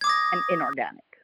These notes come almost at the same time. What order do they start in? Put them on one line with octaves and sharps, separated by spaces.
G#6 D6 D#6 A#6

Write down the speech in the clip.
and inorganic.